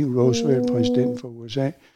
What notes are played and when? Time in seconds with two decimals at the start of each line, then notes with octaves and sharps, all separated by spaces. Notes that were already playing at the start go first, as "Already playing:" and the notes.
0.23 A#3
0.52 B3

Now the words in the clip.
Roosevelt, præsident for USA,